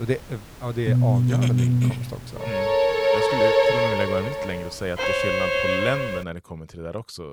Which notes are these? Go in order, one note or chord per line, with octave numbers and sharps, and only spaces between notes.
B2
A4 A#4 C#5
C5 C#5